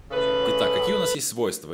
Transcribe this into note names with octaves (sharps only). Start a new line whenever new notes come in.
C#3 E3 A3 C#4 A4 B4